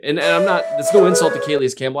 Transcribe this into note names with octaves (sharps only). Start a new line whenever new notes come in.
D5
E5
E5
G#4
B4
C#5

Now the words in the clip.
And, and I'm not that's no insult to Calais Campbell.